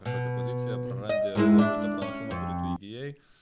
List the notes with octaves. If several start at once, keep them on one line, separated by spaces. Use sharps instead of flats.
B2
D#5
G#2 G#3 E4
D4 E4
C#4
F2